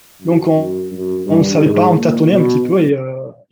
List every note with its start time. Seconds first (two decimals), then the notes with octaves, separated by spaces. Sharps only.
0.21 F#2
0.56 F#2
0.91 F#2
1.26 G2
1.61 G#2
1.96 A#2
2.31 B2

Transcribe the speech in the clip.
Donc, on ne savait pas, on tâtonnait un petit peu. Euh,